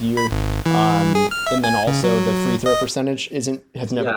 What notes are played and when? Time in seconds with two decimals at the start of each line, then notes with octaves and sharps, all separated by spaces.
0.17 B5
0.31 G#1
0.66 E3
1.15 G#4
1.31 F6
1.47 E5
1.64 G#5
1.87 C#3
2.04 F#3
2.66 D#5